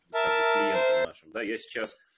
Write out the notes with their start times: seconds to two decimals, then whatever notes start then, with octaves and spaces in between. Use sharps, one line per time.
0.14 A#4 E5 A5
0.73 C5